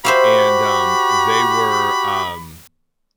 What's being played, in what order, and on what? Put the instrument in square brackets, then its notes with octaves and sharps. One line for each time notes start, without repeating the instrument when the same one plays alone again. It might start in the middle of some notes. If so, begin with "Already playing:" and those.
[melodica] F#4 G4 [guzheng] C5 E5 F5 [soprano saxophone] B5